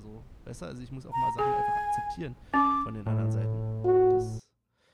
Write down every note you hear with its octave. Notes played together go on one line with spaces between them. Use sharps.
A#5
G#4 G#5
C#4 D6
A2
F#4